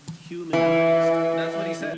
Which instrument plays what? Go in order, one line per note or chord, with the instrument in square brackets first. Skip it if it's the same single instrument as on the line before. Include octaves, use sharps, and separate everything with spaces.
[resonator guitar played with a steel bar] E3